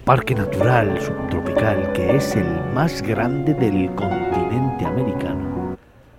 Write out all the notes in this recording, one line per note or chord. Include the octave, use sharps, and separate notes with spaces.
A3
C#2 B4
A3 C#5
A3 D4 D5
A3
C#2
G#3
F2
G#3
G#3 C#5
G#3 D4 D5
C#5
G#3 B4
C#4 B4
F#3 C#5
D4 D5
C#2
C#3 F#4 F#5
C#4
C#3
C#4
C#4
B2
B2 F4 F5
B2
C#4
F#3
B3
B3
F#2 F4 F5
F#4 F#5
F#3
F#4 F#5
F#2 G#4 G#5
G#3
B2
B2
C#4 B4 B5
C#4
C#2
F#2
B3
F#3